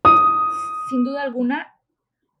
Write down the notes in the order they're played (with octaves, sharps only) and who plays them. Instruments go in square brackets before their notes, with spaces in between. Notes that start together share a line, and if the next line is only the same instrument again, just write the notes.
[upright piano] D#6